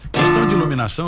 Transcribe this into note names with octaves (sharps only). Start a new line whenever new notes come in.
D2 D3 F3